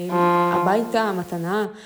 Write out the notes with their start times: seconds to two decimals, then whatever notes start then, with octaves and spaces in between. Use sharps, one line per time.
0.11 F3